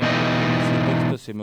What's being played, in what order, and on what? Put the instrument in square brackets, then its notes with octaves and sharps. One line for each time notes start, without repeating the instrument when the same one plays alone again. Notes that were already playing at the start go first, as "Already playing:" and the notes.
[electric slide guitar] B2 E3 D#4 F4 G4 D#5